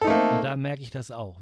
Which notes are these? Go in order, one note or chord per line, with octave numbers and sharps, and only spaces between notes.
A3 A#3 C4 D#4 A4